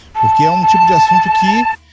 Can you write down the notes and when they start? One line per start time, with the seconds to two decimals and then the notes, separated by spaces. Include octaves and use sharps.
0.15 A5
0.62 A5